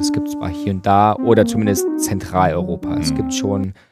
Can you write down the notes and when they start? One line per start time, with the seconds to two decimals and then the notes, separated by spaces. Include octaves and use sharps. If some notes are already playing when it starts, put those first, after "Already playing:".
Already playing: D4
1.18 C4
1.41 A#3
1.65 C4
1.77 F#4
1.88 D#4
2.35 D#3
2.58 F#3
2.82 D4
3.05 C4